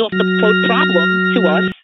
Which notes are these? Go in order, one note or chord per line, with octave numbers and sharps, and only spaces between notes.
F#3 F6 A#6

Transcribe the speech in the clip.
off the quote problem to us